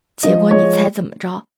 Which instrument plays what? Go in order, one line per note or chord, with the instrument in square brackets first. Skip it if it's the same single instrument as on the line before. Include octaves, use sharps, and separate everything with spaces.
[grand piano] F3 D#5
G#3 C#5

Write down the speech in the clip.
结果你猜怎么着？